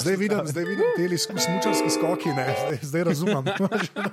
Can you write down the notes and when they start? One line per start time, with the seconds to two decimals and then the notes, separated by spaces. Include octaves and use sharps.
0.64 A4 A6
1.36 B3 B4 E5 A5 C#7
1.64 D#4 G4 G#4 A#4 C5
2.23 F#5 G5 B5
2.48 G#4 C5 C#5 D#5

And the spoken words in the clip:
Zdaj vidim, zdaj vidim te smučarski skoki, ne, zdaj, zdaj razumem.